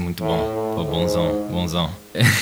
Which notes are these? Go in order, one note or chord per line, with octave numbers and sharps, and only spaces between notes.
A2
A2
G#2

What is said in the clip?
muito bom. Pô, bonzão, bonzão.